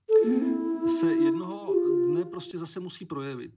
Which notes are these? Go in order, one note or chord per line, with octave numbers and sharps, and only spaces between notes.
A4
F4
A#3
C4
E4
G4
F4